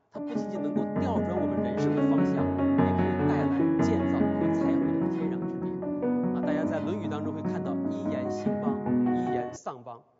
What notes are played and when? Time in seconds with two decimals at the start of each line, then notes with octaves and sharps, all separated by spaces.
0.15 D4
0.35 G#3
0.55 D4
0.76 G#3
0.96 F#2
1.16 G#3
1.37 D4
1.57 G#3
1.77 D3
1.97 C#4
2.18 F#3
2.38 F#2
2.58 C#4
2.78 F#2
2.98 F#3
3.19 D3
3.39 C#4
3.59 E3
3.79 F#2
4.00 C#4
4.20 G#3
4.41 E3
4.61 C#4
4.81 E3
5.01 F#3
5.21 F#3
5.42 F#3
5.62 F#3
5.82 D4
6.02 B3
6.23 F#3
6.43 D4
6.63 G#2
6.83 G#2
7.04 G#2
7.24 G#2
7.44 F#3
7.65 C#4
7.85 G#2
8.05 G#2
8.25 F#4
8.46 G#3
8.66 G#3
8.86 B2
9.06 F#4
9.26 F#4